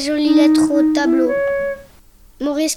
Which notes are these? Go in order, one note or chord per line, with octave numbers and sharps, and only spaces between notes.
D#4
D#4
E4
C#5